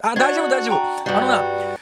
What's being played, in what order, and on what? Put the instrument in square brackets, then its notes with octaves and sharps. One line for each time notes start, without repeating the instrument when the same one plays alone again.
[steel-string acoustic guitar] D4 [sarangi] F#4 [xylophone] D5 G#6
[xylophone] G5 A#5 C#6
[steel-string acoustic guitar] G2 G3 [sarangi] F#4